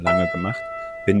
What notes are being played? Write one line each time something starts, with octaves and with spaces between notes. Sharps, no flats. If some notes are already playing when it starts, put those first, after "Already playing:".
E5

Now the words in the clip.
lange gemacht. Bin